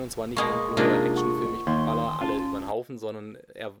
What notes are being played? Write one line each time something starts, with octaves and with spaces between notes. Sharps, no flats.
B2 G#3 A#3 C#6 D#6
C3 G#3 A#3 D4 D#4 F4
F#5 C#6
D#2 C6
C#4 F4 A5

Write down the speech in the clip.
Und zwar nicht nur ein plumper Actionfilm, ich baller alle über den Haufen, sondern er,